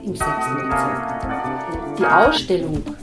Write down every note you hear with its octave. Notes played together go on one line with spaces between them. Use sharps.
A3 F#4 D#5
A3 A#3 C#4
D5 F#5
A#3 C#4 D#4 A#4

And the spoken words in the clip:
im sechsten Bezirk. Die Ausstellung,